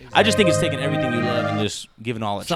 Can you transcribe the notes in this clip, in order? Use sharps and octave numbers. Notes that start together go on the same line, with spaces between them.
G2 D3 C5 D#5
G#2 D#3
G#2 D#3 D#5 G5
G#2 D#3 D5 F5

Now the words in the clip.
I, I just think it's taking everything you love and just giving all a So